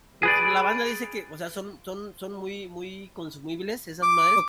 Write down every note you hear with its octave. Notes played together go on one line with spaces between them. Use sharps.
G#4 B4 D5
D6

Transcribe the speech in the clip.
pues la banda dice que, o sea, son, son, son muy, muy consumibles esas madres, Ok.